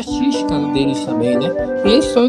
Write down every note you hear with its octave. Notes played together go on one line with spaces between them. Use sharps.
B3 D4
D#4 B4
B3
D#4 B4
B3 D#4
D5
D4 G4 B4
C5
B3 D5
C5
D4 G4 B4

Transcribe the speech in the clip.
artística deles também, né? E eles estão